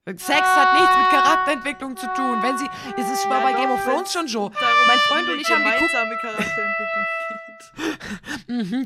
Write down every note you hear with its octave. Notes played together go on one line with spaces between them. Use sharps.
F#4
F#4
G4
D5
E5
E5
E5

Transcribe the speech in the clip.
Sex hat nichts mit Charakterentwicklung zu tun. Wenn sie, es ist Ja, bei doch, Game of Thrones schon so. darum Mein Freund und ich haben geguckt, Charakterentwicklung geht. mhm,